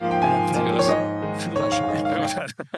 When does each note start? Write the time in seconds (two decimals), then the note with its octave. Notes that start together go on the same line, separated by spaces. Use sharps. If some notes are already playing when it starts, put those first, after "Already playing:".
Already playing: G#2 F3 A#3 F5 G5
0.11 G5
0.22 G#2 G#5
0.55 F3 A#3
0.79 C#5
0.88 G#2 D#5
1.22 D#3 G#3
1.56 G#2 C#5
1.72 F5
1.88 D#3 G#3 D#5
2.05 F5
2.22 G5